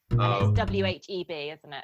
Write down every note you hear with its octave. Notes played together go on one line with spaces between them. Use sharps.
A#2 D#4
G#2
G2
G2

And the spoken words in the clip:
And um, it's WHEB, isn't it?